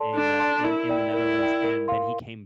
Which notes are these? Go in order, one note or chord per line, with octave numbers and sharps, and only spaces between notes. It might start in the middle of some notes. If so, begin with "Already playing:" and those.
Already playing: A4 D5 A5 C6
D4 A4
D5 A5 C6
E4 A#4
D5 G5
E4 A#4
D5 G5
A#4
F5 C6